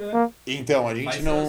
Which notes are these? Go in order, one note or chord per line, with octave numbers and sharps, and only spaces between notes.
A#3